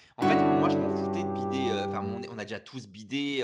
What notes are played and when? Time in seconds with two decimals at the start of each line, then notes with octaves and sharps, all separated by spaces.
0.22 G2 D3 C#4 E4 F#4
0.84 G4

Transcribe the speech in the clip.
En fait, moi, je m'en foutais de bider, heu, enfin, on a déjà tous bidé,